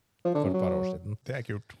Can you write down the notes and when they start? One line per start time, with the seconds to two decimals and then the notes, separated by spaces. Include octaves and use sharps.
0.25 F3
0.34 D3
0.44 F#2
0.54 F#3